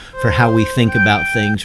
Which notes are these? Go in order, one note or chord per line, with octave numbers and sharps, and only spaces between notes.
C5
G5